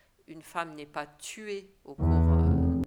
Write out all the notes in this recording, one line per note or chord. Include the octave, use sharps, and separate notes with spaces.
E2
F1